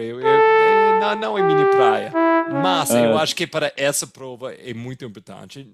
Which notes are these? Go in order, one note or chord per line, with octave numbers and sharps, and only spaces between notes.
A4
G4
E4
C#4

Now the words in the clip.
Eu, eu, eu não, não é minha praia. Mas é. eu acho que para essa prova é muito importante.